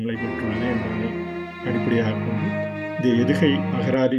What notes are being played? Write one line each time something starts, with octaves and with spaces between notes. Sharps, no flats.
E2 C3 F3 G#3 G4
F#4
F4
G#2 D#3 G#3
D#4
D#4
G#2 D#3 F#3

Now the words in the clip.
நிலை பெற்றுள்ளது என்பதனை அடிப்படையாக கொண்டு இந்த எதுகை அகராதி